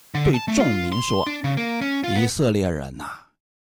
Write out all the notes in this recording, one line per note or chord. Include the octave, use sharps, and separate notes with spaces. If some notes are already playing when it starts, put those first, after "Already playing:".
D3
A5
A3
F4
C6
D4
C#3
A#3
C#4
F4
B3